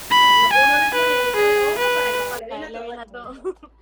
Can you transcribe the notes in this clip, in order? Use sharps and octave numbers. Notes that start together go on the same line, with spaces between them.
B5
G#5
B4
G#4
B4